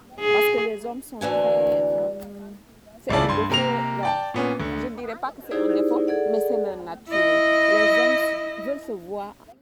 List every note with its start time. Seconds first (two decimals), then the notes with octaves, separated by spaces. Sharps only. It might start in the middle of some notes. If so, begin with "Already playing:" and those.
0.20 G#4
1.21 D2 D3 E3 G#5
3.10 D#1 C#2 C#3 E4 D5 A5
3.29 G2 C6
3.50 C3 A#3 A#4 A#5 F7
4.03 D5 G5 A5
4.34 A#2 B3 C#4
4.60 D2 D3
5.51 D#4 E4 G4 G#4 C5 D5
6.07 G#4 A4 D5 F#5
7.09 E4 D#5